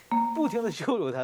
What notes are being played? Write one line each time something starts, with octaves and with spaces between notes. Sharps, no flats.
A#3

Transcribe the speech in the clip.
不停的羞辱他。